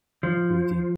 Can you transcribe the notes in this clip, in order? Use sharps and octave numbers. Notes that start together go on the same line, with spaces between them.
F3